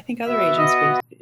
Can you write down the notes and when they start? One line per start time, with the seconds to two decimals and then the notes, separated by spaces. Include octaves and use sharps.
0.25 B3 F#4 E5
0.56 D#5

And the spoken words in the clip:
think other agents we,